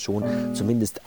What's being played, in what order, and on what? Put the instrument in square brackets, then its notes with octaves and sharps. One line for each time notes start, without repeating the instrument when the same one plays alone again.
[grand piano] B2 G#3 D5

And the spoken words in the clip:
schon zumindest